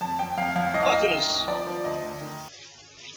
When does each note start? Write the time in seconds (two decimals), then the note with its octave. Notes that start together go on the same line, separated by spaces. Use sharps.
0.01 F2 A5
0.19 F2 G5
0.38 F2 F5
0.56 F2 F5
0.74 C2 D#5
0.83 F5
0.92 C2 D#5
1.11 D#3
1.30 C2
1.48 F3 D5
1.67 F3
1.84 D2 D#5
2.02 D2
2.21 D#3